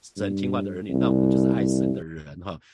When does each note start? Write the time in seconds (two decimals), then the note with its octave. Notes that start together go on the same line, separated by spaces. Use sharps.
0.17 G2
0.89 C2
1.56 C2